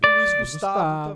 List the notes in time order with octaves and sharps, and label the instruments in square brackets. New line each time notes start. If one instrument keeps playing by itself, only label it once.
[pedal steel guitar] D5